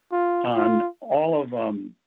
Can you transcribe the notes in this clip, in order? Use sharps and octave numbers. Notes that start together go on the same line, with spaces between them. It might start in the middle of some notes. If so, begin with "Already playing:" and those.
F4
F4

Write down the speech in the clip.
on all of um,